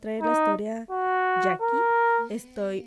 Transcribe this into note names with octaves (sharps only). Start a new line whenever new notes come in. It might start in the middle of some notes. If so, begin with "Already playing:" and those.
D#4
F#4
A#4